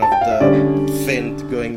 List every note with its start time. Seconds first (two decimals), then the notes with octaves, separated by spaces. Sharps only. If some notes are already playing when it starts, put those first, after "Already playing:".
0.02 A5
0.12 G5
0.21 F5
0.31 E5
0.40 D3 G3 C#4 D5